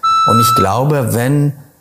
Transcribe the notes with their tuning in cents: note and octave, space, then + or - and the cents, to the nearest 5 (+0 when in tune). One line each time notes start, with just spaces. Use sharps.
E6 +0